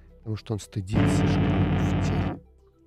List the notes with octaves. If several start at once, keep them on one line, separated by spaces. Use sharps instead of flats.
G#1 F#2 D3